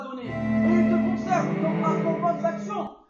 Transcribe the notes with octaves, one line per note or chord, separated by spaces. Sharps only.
D2 A#2 A3 C4 E5
D3 E3 F3 G3 G#3
G#3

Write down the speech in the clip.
donné. Et il te conserve comme, comme bonnes actions